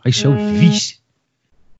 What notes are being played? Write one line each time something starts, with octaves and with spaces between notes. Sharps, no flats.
G#3